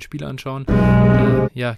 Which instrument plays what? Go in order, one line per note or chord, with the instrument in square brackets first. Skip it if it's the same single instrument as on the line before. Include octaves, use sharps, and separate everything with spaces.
[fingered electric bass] B1 G2 [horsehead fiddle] G#3
[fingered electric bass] C3